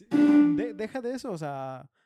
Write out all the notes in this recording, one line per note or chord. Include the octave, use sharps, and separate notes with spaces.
D4